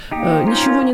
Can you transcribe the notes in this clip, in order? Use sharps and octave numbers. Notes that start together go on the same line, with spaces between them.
A#3 D#4 G4
F3
C#4 D#4 F4
A#3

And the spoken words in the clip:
э, ничего не